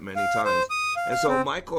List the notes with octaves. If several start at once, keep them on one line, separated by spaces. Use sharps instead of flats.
F5
C5
D#6
F5
F5
C4